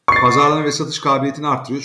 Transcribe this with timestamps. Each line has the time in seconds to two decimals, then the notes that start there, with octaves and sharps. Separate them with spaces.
0.08 C#6
0.12 C7
0.16 A6